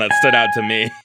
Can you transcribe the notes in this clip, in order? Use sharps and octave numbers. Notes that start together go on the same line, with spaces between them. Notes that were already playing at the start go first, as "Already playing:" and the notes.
G#5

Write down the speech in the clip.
that stood out to me.